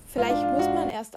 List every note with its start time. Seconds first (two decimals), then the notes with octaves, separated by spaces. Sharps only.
0.17 G#2 F4
0.30 D4
0.43 F4
0.58 G#2 F#4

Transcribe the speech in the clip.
vielleicht muss man erst